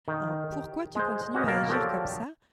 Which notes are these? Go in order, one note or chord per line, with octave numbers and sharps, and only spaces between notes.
D#3
G4
G#3 C5
C#4 F#4 G4 B4 C#5 D#5
B2 A#3 A#4 A5
F3 F#3 G4 A4 D5